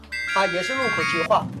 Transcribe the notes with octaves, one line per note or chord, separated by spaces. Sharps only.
G6 B6 C7 E7
F6 G6 G#6 D7 F7
G#6 C7 F7
C#6 G6 C7
D#6 A#6 C#7 D#7